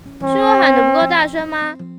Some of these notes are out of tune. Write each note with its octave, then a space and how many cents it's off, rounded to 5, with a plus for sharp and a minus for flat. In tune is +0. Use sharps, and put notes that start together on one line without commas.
C4 +40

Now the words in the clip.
是我喊得不够大声吗？